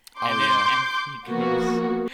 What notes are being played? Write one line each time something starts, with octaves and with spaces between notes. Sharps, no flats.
C6 D6 G6
F3 A#3 B3 F#4